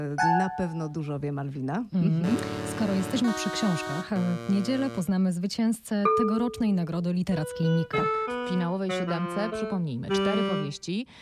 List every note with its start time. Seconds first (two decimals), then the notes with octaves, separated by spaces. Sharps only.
0.18 F#5 G#5 A5
2.24 F#2 A2 D3
3.24 D#4 F#4
4.15 A#2
6.05 A4
7.31 B4
7.64 B4
7.94 A4
8.27 B3
8.89 F#3
9.07 F3
9.52 A3
10.10 G3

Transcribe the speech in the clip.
na pewno dużo wie Malwina. Mhm. Skoro jesteśmy przy książkach, w niedzielę poznamy zwycięzcę tegorocznej Nagrody Literackiej Nika. Tak. W finałowej siódemce, przypomnijmy, cztery powieści,